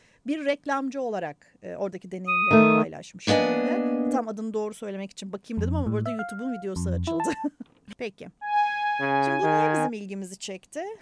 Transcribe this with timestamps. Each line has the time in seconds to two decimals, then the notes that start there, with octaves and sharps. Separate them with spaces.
2.28 D#6
2.51 D#3 A3
3.27 A#3 B3 D4 D#5 G#5
5.57 F2
5.86 A2
6.06 E5
6.19 F5
6.76 F2
7.07 E4
7.20 A5
8.41 G#5
9.00 C#3
9.43 D#3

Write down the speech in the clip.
Bir reklamcı olarak e, oradaki deneyimlerini paylaşmış Ömür'de. Tam adını doğru söylemek için bakayım dedim ama burada YouTube'un videosu açıldı. Peki. Şimdi bu niye bizim ilgimizi çekti?